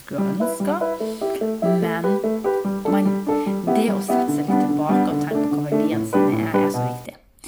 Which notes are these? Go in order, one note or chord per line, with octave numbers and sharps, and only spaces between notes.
G3
E4 B4
G3
E4 B4
A3
E4 G4
A3
E4 G4
A3
G4 B4
A3
G4 B4
G3
D4 A4
G3
D4 A4
G3
B3 E4 G4
G3
B3 E4 G4
D3
G3 B3 D4
D3
G3 B3 D4
D3
A3 D4
D3
A3 D4
A2
G3 D4 G4 B4
A2
G3 D4 G4 B4
B2